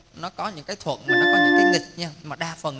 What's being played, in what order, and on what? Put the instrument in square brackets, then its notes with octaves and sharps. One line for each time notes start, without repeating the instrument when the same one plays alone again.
[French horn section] D4 F4 [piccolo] A6